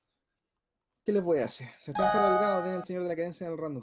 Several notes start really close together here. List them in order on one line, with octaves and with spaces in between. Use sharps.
G#5 D#5 F#5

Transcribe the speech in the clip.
¿Qué les voy a hacer? Se están Jaro Delgado, tiene el señor de la cadencia en el random.